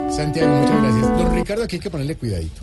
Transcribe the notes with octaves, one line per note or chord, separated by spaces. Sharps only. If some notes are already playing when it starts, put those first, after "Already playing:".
Already playing: D4 F#4
B3 D4
B3
A3
B3